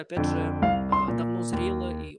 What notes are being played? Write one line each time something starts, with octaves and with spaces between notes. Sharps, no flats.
F2 D3
C2 F5
C6
A#2
D#2